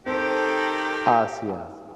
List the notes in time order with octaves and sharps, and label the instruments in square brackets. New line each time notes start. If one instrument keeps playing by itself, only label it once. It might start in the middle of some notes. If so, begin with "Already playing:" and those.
[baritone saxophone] D#3 [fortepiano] C4 [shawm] G4 [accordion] A4 G5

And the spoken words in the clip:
آسيا